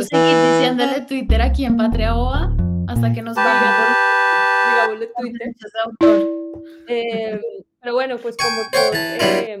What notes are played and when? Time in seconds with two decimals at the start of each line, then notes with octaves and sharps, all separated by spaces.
0.13 E3
0.80 C#4
1.29 C2
1.70 A#3
1.92 E1
2.34 D1
2.59 F2
2.96 A#2
3.37 G4 B4 A5
6.01 E4 D5
8.39 G5 G#5 C#6
8.73 C5 C#5 F#5 G5
8.93 E3 A5
9.19 F#3 G3 D4 E4 F4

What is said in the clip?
a seguir diciéndole Twitter aquí en Patria Boa hasta que nos bajen por... Digámosle Twitter. Autor. Eh, pero bueno, pues como todos eh,